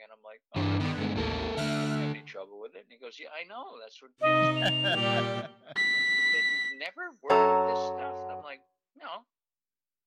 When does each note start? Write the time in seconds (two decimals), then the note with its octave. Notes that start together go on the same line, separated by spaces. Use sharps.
0.56 G2 E3 D4
0.80 D3 D#3 B3
0.98 G2 G#3
1.16 A1 D#2 A#3 A4 A#4
1.57 D3 A3 E5 F6 F#6
4.22 C3 D#4 D#5
4.56 F7
4.93 A#2 G3 G4
5.76 B6
7.30 F#2 F#3 A4 C#5 A#5